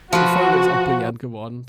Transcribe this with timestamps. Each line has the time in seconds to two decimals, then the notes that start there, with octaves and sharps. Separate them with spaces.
0.13 F3 F#4 B4